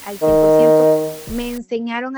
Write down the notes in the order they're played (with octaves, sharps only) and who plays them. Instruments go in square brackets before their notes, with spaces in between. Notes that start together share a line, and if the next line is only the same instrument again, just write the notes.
[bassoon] D#3